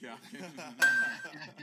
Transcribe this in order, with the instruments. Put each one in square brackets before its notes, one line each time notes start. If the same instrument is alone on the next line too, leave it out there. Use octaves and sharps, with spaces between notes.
[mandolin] G6